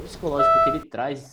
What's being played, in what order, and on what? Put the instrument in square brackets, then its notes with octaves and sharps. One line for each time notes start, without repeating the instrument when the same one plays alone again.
[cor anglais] E5